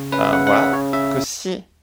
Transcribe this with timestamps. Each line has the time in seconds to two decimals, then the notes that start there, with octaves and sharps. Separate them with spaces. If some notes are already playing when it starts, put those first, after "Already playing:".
Already playing: C#3
0.12 C#4 B4
0.24 E5
0.32 C#3 F#5
0.47 F#5
0.53 C#3 E5
0.73 C#3 C#5
0.93 C#3 E5